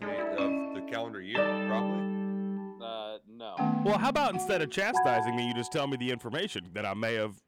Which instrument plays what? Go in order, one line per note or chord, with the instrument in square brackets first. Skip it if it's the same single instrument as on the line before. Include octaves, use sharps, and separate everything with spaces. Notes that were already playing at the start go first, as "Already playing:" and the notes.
[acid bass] G#3 [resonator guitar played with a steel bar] D4 A4
[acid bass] E4
[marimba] C#4 D#5
[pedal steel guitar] G3 A4 A5 [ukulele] D#4 D5
[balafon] D#3 A3 B3 C#4 F#5 G5
F#4 F#5
[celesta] F#4 F#5 A5 B5 G#6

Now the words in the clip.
in a, of the calendar year? Probably. Uh, no. Well, how about instead of chastising me, you just tell me the information that I may have